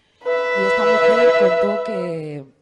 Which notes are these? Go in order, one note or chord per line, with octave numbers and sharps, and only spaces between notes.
B4 E5